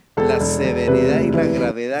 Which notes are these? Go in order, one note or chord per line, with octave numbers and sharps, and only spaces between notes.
E1 A4
E1
E1
C3 B4
D2
E3